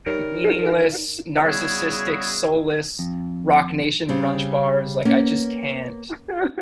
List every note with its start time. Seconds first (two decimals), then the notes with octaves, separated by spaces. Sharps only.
0.07 G3 D#4 A#4 C#5
1.45 C#3 G3 B3 E4 F#4 G#4
2.99 F2
4.09 C#3 G3 C4
5.05 A#3 B3 C#4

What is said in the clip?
Meaningless, narcissistic, soulless, Roc Nation brunch bars. Like I just can't.